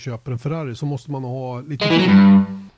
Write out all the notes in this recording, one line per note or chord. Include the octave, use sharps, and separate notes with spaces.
G#3
E3
F#3
G2